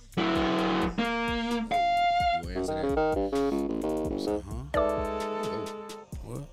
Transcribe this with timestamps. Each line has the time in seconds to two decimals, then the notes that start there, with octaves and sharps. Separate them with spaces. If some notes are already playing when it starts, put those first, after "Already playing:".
0.18 F#3 E4
0.99 A#3
1.72 F5
2.55 F#2
2.68 D#3
2.83 C#3
2.96 D#3
3.15 G2
3.32 C#3
3.51 C#2
3.69 A1
3.82 D#2
4.10 G1
4.26 G#2
4.74 G#3 D#4 A4 B4 D5 E5 D6